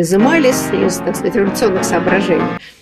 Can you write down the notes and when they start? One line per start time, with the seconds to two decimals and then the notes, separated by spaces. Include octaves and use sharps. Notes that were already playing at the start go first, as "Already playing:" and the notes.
0.19 D#3 G#3 C4
0.51 F2 C3 D#3
0.82 F3 A3 C#4 F#4
1.14 D3 G3 C4
1.45 E2 B2 F#3 B3 D#4
1.76 A#2 F#3 A3 C#4
2.08 F3 G#3 B3 D4
2.39 A#2 F3